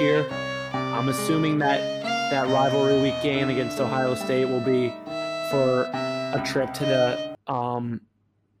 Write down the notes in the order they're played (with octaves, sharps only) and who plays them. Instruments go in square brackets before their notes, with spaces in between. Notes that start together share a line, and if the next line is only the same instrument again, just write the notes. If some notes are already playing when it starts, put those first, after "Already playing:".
Already playing: [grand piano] C3 [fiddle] C5
[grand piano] C2 [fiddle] C#5
[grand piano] C3 [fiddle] D5
[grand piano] G#3
[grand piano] C#3 [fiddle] D#5
[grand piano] A#3 [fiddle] F5
[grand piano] B2 [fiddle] D#5
[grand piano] E2
[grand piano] D3 [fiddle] E5
[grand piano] A3
G3
D#4
[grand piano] D#3 [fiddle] E5
[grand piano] B3
[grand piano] C3 [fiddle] E5
[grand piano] C#2
[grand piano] D3 [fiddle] D#5